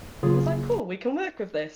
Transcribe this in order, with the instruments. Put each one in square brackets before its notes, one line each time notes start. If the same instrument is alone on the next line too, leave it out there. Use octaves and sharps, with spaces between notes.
[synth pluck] C#3 F#3 A#3 F4 G#4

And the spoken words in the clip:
I was like, cool, we can work with this.